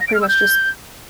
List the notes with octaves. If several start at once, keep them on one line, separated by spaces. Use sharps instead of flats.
A#6
D7
F6
E6
G6